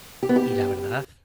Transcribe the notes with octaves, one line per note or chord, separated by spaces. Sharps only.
G4
B3
G4